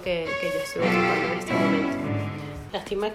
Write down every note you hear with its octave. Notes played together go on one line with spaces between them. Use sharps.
C#5
B2 F#3 F4 G4 A4
G2 B2 G3 C#4 E4
G#2 D3